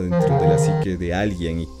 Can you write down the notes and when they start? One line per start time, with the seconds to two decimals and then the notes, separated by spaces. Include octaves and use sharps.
0.11 F3
0.20 D#3
0.29 C#3
0.38 D#3